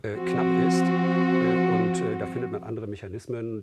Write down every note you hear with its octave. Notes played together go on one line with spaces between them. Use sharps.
F3 C4 F#4